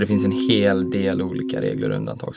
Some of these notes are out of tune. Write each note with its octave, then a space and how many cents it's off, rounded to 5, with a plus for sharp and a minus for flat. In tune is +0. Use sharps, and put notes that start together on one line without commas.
C4 +0 F#4 +0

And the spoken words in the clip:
det finns en hel del olika regler och undantag